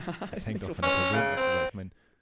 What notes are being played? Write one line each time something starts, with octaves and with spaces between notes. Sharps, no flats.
C#4
C#3
C4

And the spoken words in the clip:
es hängt auch von der Person ab, aber ich meine,